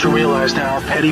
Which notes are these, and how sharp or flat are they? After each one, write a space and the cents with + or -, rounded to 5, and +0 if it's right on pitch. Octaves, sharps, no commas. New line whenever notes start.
F3 -5 A#3 -35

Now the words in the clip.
to realize that our petty